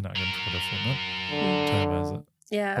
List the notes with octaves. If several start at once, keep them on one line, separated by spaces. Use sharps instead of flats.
F#3 A#4
D3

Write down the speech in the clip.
eine Agentur dafür, ne? Mhm. Teilweise. Ja.